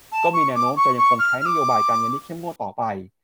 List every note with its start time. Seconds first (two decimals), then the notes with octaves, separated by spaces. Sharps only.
0.12 A5
0.33 C#6
0.55 D6
0.76 C#6
0.98 C#6
1.19 F6
1.40 F6
1.45 D6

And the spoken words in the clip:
ก็มีแนวโน้มจะยังคงใช้นโยบายการเงินที่เข้มงวดต่อไป